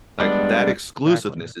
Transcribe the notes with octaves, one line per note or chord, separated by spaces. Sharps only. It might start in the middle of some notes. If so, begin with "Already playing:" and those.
G3 G#3 B3 D4